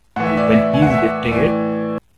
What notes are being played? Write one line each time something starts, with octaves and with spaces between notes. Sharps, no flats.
A2 E3 F#5
E5
D5
E5
G#5
F#5
E5
F#5
A2 E3 D5